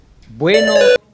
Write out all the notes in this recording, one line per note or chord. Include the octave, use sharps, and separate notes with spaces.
D5
D5
C#5
B4